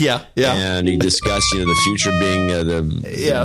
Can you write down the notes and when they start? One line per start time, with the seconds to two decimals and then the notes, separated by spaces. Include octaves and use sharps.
0.84 C#4 F4 F#4
1.22 B1 D6 C7
1.67 E3 C#6
2.03 D#5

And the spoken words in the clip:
yeah, yeah. And he discussed, you know, the future being uh, the yeah.